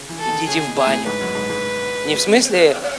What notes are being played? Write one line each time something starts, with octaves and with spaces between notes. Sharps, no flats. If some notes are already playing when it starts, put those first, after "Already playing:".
Already playing: C#3
E3
A4
D#3
C#3 G#4
B2
G#4
A2
G#2 B4
F#2
G#2
G#2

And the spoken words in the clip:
идите в баню. Не в смысле